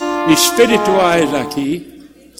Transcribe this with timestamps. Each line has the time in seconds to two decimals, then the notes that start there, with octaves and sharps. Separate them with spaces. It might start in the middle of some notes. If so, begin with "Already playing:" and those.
Already playing: D4 F4
0.69 G#3
1.13 D3